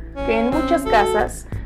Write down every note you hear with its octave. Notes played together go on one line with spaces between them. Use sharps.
C#4
C4 C#4
F#4 A4